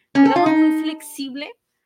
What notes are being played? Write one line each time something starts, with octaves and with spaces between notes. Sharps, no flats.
C#4
A4
F4
D#4